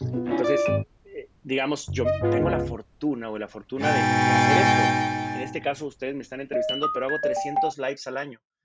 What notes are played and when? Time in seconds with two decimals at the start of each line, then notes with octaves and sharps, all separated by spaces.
0.01 B1
0.13 B3 F4
0.27 D2 C#4 D4 E4 F4
0.44 D5
0.66 G#1 D#7
1.88 F#1
2.04 D#5
2.21 G#2 G#3 B3 F4
2.40 G1 C#2 C#3
3.81 G#2 B2 D#4 G5 G#5 A6
6.54 D#5
6.69 F#7
6.83 D#6
7.09 G#6
7.23 D5
7.36 G5
7.56 G5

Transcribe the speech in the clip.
Entonces, eh, digamos, yo tengo la fortuna o la fortuna de, hacer esto. En este caso, ustedes me están entrevistando, pero hago 300 lives al año.